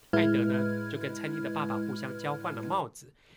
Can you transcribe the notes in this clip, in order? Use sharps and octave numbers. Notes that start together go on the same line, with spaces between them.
A2 G#3 E4 B4 F6 G#6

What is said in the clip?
艾德呢，就跟餐厅的爸爸互相交换了帽子。